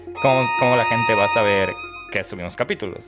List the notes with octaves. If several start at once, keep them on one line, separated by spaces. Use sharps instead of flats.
A#5 D#6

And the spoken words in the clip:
¿Cómo, cómo la gente va a saber que subimos capítulos?